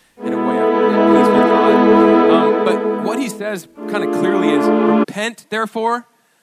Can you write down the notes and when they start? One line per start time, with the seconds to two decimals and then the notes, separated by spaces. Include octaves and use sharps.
0.22 G#3 B3 E4 A4
3.79 A3 D4 F4 G#4